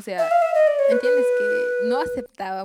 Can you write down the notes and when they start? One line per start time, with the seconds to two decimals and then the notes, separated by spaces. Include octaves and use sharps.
0.18 E5
0.31 F5
0.42 E5
0.54 D#5
0.67 D5
0.79 C#5
0.92 B4
1.03 B4